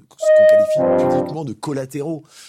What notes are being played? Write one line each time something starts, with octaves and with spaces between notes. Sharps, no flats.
D#5
G2 F3 C4